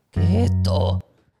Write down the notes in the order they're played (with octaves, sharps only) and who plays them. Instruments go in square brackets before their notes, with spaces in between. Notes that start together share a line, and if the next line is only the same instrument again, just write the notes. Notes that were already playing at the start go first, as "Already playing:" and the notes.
[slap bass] F#2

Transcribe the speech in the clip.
¿Qué es esto?